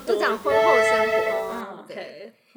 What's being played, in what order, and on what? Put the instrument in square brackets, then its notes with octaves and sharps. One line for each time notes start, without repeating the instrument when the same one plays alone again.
[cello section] A4 E5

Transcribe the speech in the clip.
就讲婚后生活了嘛，OK，